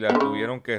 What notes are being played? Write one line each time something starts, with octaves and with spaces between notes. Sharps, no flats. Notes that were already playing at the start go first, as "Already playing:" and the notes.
B3
D3
C#3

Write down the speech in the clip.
la tuvieron que